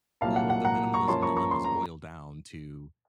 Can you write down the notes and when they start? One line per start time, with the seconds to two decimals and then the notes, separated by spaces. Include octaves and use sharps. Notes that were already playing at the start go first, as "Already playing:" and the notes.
0.21 C2 A#2 F#3 A#3 F5 A5
0.36 F#5
0.50 F#5
0.64 F#5 A#5
0.94 A#5 C#6
1.07 F#2 F3 A#3 C#4 A5 C6
1.22 A#5 C#6
1.37 A#5 C#6
1.51 C6
1.64 A#5